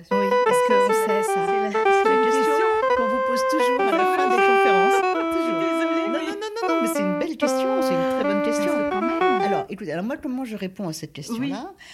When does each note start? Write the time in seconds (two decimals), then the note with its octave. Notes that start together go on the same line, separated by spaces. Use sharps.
0.12 B4
0.31 B4
0.46 A4
0.51 B4
0.70 B4
0.90 A4
1.09 A4
1.28 G4
1.47 G4
1.75 A4
1.86 G4
2.05 A4
2.83 C5
2.90 B4
2.97 C5
3.60 B4
3.79 G4
3.92 E4
3.99 F#4
4.18 F#4
4.30 F#4
4.38 G4
5.03 F#4
5.15 E4
6.62 F#4
6.69 E4
6.95 D4
7.42 D4
7.47 C4
8.24 D4
8.91 F#4
9.02 E4
9.21 F#4
9.40 G4